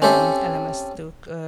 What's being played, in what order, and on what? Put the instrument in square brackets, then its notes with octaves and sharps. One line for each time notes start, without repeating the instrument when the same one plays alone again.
[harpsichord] C4 C#4 G4 A4 C5 E5